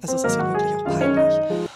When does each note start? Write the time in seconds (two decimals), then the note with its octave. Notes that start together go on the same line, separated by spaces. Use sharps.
0.08 C4 C5
0.23 G#2 D#3 F#3 A#3 A#4
0.39 F#4 F#5
0.54 G#4 G#5
0.85 F#2 D#3 G#3 F4 F5
1.01 C#4 C#5
1.17 D#4 D#5
1.50 F3 G#3